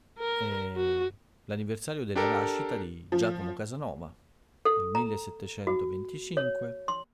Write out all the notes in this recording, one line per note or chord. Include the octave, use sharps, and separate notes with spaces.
A#4
F#4
D4 G4 A4 A#4
F3
A4
A#5
F#4
C#5
C6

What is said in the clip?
è l'anniversario della nascita di Giacomo Casanova. Nel 1725,